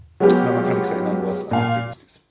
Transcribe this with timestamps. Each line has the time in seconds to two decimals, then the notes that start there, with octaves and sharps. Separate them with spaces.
0.20 F#3 G#3 B3 F4 G4
1.51 A#2 F5